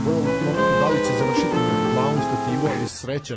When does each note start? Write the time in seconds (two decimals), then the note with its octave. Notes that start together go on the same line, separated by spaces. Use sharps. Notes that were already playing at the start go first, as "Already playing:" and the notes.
Already playing: A2 C3
0.09 E3
0.25 C#4 B4
0.41 F3
0.56 G#3 C5
0.73 G#3
0.89 D#4 B4
1.05 G4
1.20 B3 A#4
1.37 D4
1.52 F3 A4
1.68 A2
1.85 G4
2.00 E4
2.16 C4 G#4
2.33 C4
2.48 D#3 G4
2.65 G#3